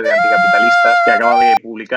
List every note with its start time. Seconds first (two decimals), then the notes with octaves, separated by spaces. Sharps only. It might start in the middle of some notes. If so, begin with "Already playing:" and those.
0.04 D5
0.11 E5
0.18 F5
1.21 F5
1.32 G5